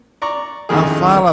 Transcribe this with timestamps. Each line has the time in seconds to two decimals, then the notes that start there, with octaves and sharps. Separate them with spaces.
0.22 D5 A#5 C#6
0.69 A1 F2 D#3 G#4